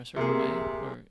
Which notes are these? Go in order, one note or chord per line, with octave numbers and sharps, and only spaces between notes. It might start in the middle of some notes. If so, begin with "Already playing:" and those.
C3 A#3 G#4